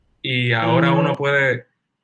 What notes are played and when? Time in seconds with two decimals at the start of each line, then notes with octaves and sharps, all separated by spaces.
0.62 E3
0.85 C#5